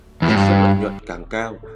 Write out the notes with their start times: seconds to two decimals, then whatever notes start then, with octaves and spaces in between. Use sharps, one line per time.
0.22 E2
0.29 A2
0.35 G2